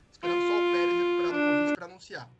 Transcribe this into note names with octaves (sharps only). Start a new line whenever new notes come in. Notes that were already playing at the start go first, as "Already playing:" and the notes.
F4
D4